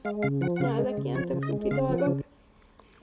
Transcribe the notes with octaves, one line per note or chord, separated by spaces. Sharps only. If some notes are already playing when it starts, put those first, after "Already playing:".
G#3 F5
C#3 F5
F3 F#5
F#5
C#3 F5
G#3
C#3
F3 C#5
C#3
D#5
G#3
C#3 F5
F3
F#5
C#3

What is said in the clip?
ja, ezek ilyen tök szupi dolgok.